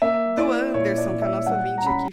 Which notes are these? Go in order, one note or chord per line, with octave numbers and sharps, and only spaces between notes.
A#3 E5
E4 D5
A#2 C#5
D5
A#2
E5
G3 F#5
A#5
C#4 B5